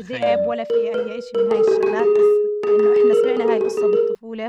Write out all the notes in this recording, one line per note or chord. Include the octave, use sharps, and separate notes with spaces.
D5
A#4
B4
A#4
A4
G4
G4
G#4
G#4
G#4
G#4
G#4
A#4
B4
A4
G4
G4
G#4
A#4